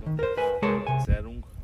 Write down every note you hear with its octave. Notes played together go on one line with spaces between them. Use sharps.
D#3
A#4 C5
B4 G#5
C2 G#3 G#4 A#4 C#5 A5
C3 G#5